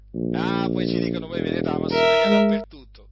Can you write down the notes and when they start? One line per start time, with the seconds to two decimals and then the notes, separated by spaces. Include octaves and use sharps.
0.15 A#1
1.30 E1
1.92 A#4 E5
2.26 G#3